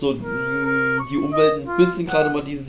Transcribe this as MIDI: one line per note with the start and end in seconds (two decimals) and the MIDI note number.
0.23 0.62 70
0.65 0.98 70
1.00 1.25 85
1.33 1.54 75
1.66 1.95 65
2.09 2.32 78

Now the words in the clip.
so mh, die Umwelt ein bisschen gerade mal dieses